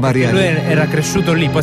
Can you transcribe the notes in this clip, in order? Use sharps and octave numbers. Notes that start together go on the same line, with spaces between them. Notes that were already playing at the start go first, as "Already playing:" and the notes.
C3 F3 G#4 G#5
G#4 G#5
G#4 G#5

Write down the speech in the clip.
Marina lui era cresciuto lì, poi